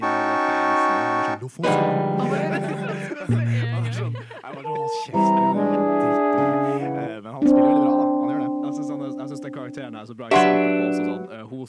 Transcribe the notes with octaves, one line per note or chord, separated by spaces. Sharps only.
C#4 D#4 F#4 G5 A5 C#6
D3 F3 G3 G#3 D#4 B4
A#2
A#4 A5
E3 G3 C4 E4 A#5
G#3 D4 G#4
E5
C#3
E3 F#5
C4 D4
F#3 D4 G4 B4 E5 F#5 C6